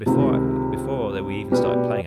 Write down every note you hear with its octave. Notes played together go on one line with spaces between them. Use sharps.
C#2 C3 D#3
B2 G3 B3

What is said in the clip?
before I, before we even started playing,